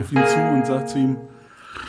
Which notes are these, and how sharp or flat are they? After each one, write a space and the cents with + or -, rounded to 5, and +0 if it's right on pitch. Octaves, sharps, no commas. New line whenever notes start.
A#3 +0 G#4 +0 G#5 +0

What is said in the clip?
auf ihn zu und sagt zu ihm,